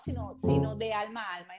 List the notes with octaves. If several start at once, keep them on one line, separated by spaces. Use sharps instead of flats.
F1
F2 C#3